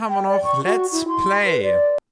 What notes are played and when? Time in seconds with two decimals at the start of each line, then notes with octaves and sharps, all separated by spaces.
0.10 G5
0.29 D5
0.44 C#6
0.64 F#4
0.92 E4
1.08 C6
1.46 B4
1.63 D5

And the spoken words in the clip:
haben wir noch Let's Play.